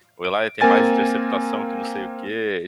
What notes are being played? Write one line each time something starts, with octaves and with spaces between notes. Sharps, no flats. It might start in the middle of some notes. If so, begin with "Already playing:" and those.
D7
A#3 C4 A#4 G#5 A6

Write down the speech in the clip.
O Eli tem mais interceptação que não sei o quê.